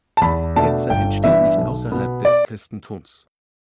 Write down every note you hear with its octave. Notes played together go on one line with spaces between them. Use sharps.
A5
E2 B5
B2 A3 D4 A5
G1 G5
G2 E3 B3 D4 E5
B1
B2 B3
D5